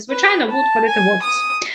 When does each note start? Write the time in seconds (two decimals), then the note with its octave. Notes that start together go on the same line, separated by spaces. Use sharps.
0.11 B4
0.50 A5
0.88 G#5
1.22 D#6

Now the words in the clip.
звичайно, будуть ходити в офіс.